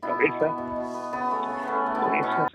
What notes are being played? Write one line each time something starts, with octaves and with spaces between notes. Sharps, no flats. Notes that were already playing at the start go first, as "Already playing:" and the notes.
B2 B3 E4
B2
B3
B2
B2
B3
C#3 B3
A3
C#3
A3 B3 C#4
A3
B3 E4
A3
B2 C#4
B3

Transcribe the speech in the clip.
cabeza por esos,